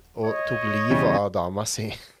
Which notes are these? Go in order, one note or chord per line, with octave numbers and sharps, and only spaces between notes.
C#5 D#5
E2 C#3 G3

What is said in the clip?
og tok livet av dama si.